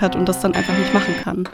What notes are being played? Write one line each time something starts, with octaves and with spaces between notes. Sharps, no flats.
C3 F#5
F2 A6 E7
E2 C#3 G3 C4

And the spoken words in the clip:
hat und das dann einfach nicht machen kann.